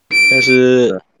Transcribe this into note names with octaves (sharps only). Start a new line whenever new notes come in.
D7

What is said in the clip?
但是